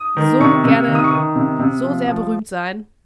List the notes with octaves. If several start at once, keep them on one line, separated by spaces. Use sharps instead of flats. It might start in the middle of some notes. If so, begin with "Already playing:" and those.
Already playing: D#6
D#3
C3 C#6
C3
D#3
D#6
C#6
D#3 D#6
C3
C3
F3
F3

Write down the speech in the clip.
so gerne, so sehr berühmt sein